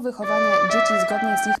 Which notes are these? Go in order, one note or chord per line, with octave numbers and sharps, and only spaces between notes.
D5
E5
G5